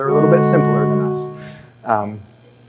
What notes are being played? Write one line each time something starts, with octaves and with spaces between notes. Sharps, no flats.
D3 G#3 F#4